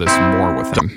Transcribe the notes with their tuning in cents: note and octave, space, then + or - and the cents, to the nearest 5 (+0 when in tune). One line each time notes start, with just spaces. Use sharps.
C4 +0 E4 -25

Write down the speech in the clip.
this more with him.